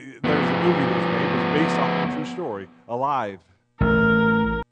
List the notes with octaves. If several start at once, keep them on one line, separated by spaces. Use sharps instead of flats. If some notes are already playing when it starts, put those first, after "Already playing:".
F3 B3
A1 A#4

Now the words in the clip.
there's a movie that was made, but it's based off of a true story, Alive.